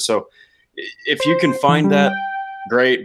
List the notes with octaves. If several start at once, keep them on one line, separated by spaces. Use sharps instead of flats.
C5
E3
G3
G5